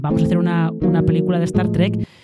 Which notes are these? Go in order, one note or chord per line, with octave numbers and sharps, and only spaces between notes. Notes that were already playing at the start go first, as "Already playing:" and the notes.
E3 A3 C4
D#3 F#3 A#3
A2 F3 G#3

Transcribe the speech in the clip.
vamos a hacer una, una película de Star Trek.